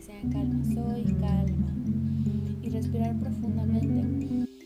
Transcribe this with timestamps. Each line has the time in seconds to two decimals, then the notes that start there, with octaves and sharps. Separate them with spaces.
0.22 D#2 C#3 B3
0.35 C#4
0.43 B3
0.64 A3
0.84 G#3
1.04 D#2 C#3 F#3
1.31 F#3
1.59 G#3
1.76 B3
1.85 F#2 C#3 A3
2.26 G#3
2.67 F#2 C#3 B3
2.94 A3
3.21 G#3
3.43 A3
3.48 F#2 C#3 G#3
3.68 A3
3.81 C#4
3.89 B3
4.04 B3
4.09 C#4
4.30 B3